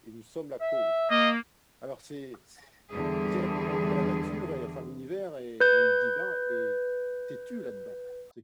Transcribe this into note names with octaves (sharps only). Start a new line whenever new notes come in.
E5
A#3 D#5
E2 D3 E3 G3 G#4
B4 G6